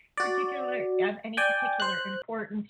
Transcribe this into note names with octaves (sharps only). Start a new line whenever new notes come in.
F#4 D5
D5 G5 G#5
C5 F#6